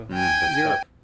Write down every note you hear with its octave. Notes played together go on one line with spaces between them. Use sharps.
G5 G#5